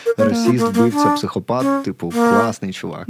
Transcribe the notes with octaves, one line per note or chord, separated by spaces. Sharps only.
A#4
C#5
F4
A#3
A#3
D4
C#4
A#3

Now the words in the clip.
расіст, да. вбивця, психопат, типу, класний чувак.